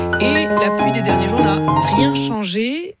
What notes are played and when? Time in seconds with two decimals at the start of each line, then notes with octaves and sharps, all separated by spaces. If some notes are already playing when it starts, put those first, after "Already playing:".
Already playing: F2
0.13 F#6
0.20 G#3
0.35 A#6
0.50 G#3
0.57 C6
0.79 C3 G#5
1.09 F2 G#5
1.38 D#3 G#5
1.67 F#1 C6
1.76 A#5
1.85 G#5
1.93 A#5
1.98 C#3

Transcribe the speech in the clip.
Et la pluie des derniers jours n'a rien changé.